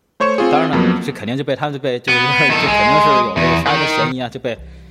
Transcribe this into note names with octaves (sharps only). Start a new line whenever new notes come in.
A3 C5 C#5 C#6 C#7 E7
C4 F4 G#4
F2 F3 F#3 A#3 B3
B3
D#3 A4
G#3
E2
D#3